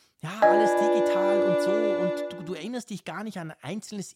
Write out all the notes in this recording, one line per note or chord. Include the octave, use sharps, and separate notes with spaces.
D4 F4 B4 D#5 G#5 B5